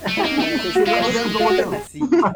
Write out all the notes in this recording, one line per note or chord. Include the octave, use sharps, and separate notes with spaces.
A3
E4
A#3 D#4
A3
F#4
G#3 F4
G#3
F4
F#4
G#4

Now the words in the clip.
No, sí, sí, no, no, no, tan así.